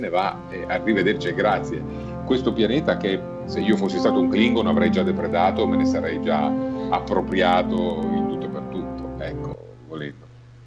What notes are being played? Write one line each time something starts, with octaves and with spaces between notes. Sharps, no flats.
D2 C3 F3
D3
F3
F3
F2 C3 G3
C4
A3
G3
A3
C4
A3
C4
C2 C3 A3
A3
A3
G3
F3
D3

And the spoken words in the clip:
ne va e arrivederci e grazie. Questo pianeta che se io fossi stato un Klingon avrei già depredato, me ne sarei già appropriato in tutto e per tutto, ecco, volendo.